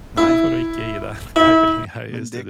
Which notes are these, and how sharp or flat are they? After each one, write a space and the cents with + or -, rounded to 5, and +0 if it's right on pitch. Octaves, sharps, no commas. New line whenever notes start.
E4 +0
E4 -35